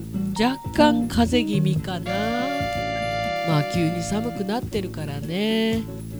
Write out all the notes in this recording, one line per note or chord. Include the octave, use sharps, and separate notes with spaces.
G3
A#5
A#3
E2
D#4
D#3
D5 F5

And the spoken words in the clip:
若干風邪気味かな。まあ急に寒くなってるからね。